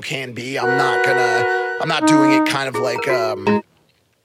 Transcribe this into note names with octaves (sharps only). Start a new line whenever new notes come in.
F#4 A#4 B4 F#6
D#4
E4 G#4
A#4 A#5
F#4
G#3 E4 A#5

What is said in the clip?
can be, I'm not gonna I'm not doing it kind of like um